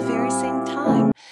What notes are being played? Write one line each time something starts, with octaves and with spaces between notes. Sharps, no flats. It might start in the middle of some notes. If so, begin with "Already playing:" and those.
Already playing: A#2 G3 C4 E4
C#3 E3 A3 C4 E4